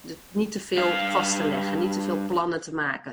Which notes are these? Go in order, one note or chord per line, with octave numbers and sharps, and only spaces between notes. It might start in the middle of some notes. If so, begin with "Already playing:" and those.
G2 F5